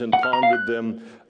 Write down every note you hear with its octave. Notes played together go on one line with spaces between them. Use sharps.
F#5
F6
A#5
F5
F#6